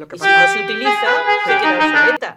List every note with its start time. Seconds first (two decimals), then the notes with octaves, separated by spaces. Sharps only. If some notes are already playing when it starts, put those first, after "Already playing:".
0.23 G4
0.85 G#4
1.06 B4
1.27 G#4
1.48 G4
1.64 D#4
1.79 D#4
1.94 D4